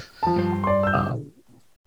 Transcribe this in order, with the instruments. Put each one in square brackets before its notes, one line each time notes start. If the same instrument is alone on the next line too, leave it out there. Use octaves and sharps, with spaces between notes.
[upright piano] F3 A5
[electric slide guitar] G2 C5
[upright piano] D5 C6
E6 G6